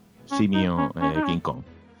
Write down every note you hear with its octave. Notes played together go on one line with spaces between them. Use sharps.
C#4
D#4
C#4
C#4
D#4
C#4